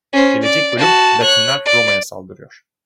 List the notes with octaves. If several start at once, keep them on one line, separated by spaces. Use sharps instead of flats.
C#4 C5
D5
F#4 A5
C#5 F#6
D5